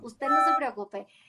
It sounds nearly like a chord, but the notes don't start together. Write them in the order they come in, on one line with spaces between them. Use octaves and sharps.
D5 E6 G5